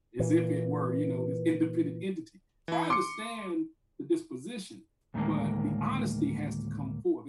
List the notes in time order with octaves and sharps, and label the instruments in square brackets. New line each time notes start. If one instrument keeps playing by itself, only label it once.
[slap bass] A#2 E3
[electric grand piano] E3 E4
[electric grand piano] C6 C#7 [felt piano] D6
[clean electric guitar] D2 A2 D#3 E3 G#3 A#3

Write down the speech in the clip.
as if it were, you know, this independent entity. So I understand the disposition, but the honesty has to come forth.